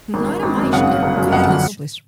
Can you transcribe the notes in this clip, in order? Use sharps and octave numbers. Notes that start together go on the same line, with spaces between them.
G#1
G#1
G#1
F#2
C#3 F#5
C#3
G1
F#2
F2 F#5
D3